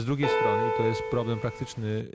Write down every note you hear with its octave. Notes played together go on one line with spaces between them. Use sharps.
A4 B4 A5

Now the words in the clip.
z drugiej strony, i to jest problem praktyczny,